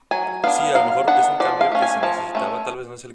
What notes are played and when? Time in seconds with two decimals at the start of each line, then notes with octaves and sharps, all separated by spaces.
0.11 F#3 G#5
0.44 B3 D4 F5
0.75 F#3 F5
1.08 B3 D4 F#5
1.40 F3 D5
1.61 F5
1.72 A3 C#4
1.82 G#5
2.03 F3 A5
2.35 A3 C#4